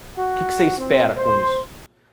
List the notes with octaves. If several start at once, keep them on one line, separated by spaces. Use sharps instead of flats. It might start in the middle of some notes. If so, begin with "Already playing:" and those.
F#4
C4
C5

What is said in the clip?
O que, que você espera com isso?